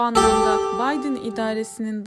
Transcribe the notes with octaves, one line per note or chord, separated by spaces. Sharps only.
G4 A4